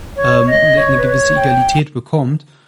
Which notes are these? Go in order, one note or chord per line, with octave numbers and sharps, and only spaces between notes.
C#5
D#5
C#5
B4
C#5
G5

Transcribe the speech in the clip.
ähm, eine eine gewisse Egalität bekommt,